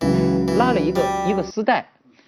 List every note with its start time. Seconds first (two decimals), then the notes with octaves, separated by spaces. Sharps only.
0.01 C#2 C#3 E3 F#3
0.48 E3
0.95 G3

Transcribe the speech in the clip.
拉了一个一个丝带，